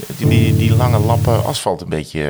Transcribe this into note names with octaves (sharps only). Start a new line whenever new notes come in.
F#2 A2 D3